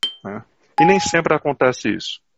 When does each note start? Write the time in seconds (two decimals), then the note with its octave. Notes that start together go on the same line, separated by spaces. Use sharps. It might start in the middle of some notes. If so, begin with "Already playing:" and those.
0.03 G7
0.78 G#5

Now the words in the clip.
Né? E nem sempre acontece isso.